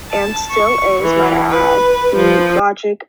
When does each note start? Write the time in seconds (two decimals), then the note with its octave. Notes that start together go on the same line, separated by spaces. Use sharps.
0.11 A5
0.51 C#6
1.00 E3
1.50 B4
2.16 F3